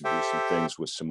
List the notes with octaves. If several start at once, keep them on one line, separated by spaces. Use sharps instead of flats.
G4 A4 C5 E5 G5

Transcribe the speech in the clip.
and do some things with some